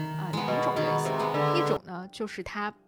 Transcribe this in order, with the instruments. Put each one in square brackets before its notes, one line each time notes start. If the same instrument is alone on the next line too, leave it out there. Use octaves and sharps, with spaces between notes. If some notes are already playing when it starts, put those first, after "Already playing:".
Already playing: [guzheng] D#3
G#3 B3
[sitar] B2
[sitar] B2 [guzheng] D#3
[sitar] C3
[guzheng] G#3 B3
[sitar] D3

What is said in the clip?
呃两种类型，一种呢就是它。